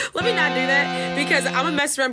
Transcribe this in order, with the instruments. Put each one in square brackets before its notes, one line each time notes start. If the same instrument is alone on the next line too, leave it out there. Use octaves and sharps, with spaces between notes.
[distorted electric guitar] F3 [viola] C4 [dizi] F#5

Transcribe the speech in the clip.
Let me not do that because I'm gonna mess around.